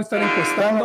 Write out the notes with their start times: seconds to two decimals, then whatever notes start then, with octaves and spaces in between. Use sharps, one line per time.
0.11 G3
0.15 F3
0.18 D3
0.22 D#4
0.26 C4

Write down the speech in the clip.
a estar Todo encuestando.